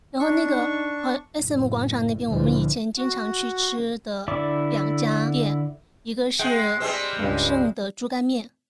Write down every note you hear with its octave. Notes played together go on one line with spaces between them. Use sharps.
D4 D#4 C#6
F#1 A2
D2 A#2 D3 E3 F3
F#4
D3 E4 D5 E5 D6
G#3 F#5 G5
G3 G#3 C4
C#2 G2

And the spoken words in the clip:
然后那个呃 S M 广场那边，我们以前经常去吃的 两家店，一个是武圣的猪肝面，